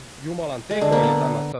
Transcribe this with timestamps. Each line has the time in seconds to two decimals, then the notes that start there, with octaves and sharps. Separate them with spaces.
0.71 G#3
0.81 D3
0.92 A#3
1.03 B3